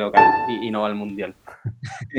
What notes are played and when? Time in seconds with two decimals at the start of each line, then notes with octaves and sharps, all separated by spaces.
0.17 A5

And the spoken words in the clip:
local y, no va al mundial.